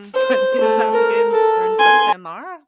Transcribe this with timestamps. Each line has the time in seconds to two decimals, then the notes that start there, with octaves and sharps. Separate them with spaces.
0.14 C5
0.61 A3
0.93 A#4
1.31 A4
1.79 G#5 C6